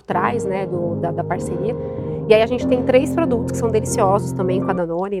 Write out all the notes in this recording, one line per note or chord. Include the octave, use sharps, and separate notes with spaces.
G#1 G#2 D#3 A#4
A#4
D5
C5
G#1 G#2 D#3 A#4
G#4
A#4
F1 D#2 D#3 C5
C5
G#4
F1 D#2 D#3 A#4
C5
F1 F2 C3 F3 D5
F1 F2 C3 F3 C5
A#4
C2 C3 F3 A#4
C5
C2 C3 F3 D5
D6